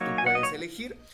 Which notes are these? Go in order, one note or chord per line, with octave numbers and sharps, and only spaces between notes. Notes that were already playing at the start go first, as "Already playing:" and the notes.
Already playing: F#3 A#3 D#4 C#5
G#5
F#5
D#5
C#5